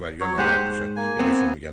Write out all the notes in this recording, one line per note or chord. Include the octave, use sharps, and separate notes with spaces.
F#3 C#5
G#2 G4 G#4 C5 F#5
C5
A#3 G#5
B3 C4